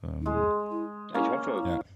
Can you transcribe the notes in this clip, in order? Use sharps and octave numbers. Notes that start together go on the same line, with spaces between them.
D#4
G#3 E4
E4
A#3 C#4 E4
F#4
E4